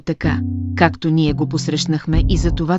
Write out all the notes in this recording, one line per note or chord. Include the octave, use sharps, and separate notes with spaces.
F#2 B3
C3 F3
F1 A#1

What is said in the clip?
така, както ние го посрещнахме и за това